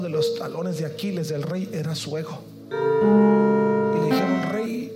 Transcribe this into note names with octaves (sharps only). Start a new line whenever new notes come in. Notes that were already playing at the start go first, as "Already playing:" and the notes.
A#4
C#3 G4 A4 A#4
G#3 F#4 G#4
C4 E5 F#5 C6